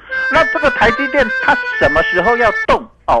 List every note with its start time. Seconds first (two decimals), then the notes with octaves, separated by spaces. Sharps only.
0.11 C5
0.33 A4
0.54 B4
0.76 C5
0.86 D5
0.96 C5
1.08 C5
1.18 B4
1.28 C5
1.40 B4
1.63 B4
1.72 A4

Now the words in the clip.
那这个台积电它什么时候要动哦？